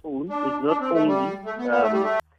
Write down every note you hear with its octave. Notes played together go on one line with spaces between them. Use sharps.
D4
D4
C4
A3
G3
A3
B3
B3
A3
G3
A3